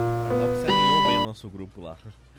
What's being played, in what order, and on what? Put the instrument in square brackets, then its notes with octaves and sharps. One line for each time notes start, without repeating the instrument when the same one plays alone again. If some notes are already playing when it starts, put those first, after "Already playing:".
Already playing: [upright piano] A#2
B3
[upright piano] G3 [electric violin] B5
[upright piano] D4